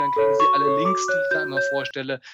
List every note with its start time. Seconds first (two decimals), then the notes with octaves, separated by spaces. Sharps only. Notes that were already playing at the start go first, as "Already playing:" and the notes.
Already playing: B5
0.16 A4 C#5
0.39 F#4 C#6
0.62 A4 C#5
0.85 F#4 D6
1.08 C#5 F#6
1.31 F#4 G6
1.55 C#5 G6